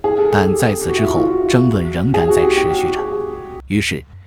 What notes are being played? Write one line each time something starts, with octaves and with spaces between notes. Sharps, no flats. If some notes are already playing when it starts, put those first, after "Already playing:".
G#4
A4
G#4
G4
G4
F#4
E4
F4
F4
F#4
G#4
F#4
G4
G4
F#4
G4
G#4